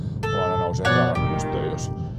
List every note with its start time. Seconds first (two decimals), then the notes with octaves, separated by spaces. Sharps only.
0.23 A4
0.85 B2 F3 C#5 D5 F#5
1.15 F1 D#3 G4